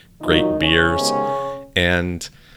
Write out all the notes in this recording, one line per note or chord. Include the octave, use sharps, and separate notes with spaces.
A#2 D#3 F#3 A#3 D#4
C#3 C#4
C3 D#3 G#3 B3